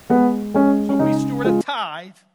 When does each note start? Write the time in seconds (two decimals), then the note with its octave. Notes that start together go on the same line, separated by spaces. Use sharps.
0.10 G#3 B3
0.54 G#3 C#4
0.89 C#4
0.99 C#3 D#4
1.44 G#3 F4